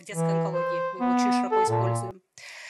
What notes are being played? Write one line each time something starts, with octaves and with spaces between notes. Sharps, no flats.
E3
C5
B3
A4
A#2